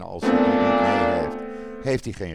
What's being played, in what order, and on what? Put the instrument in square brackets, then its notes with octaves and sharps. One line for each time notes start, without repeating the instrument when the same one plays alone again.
[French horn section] A#2 D4 [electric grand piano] A3 B3 C4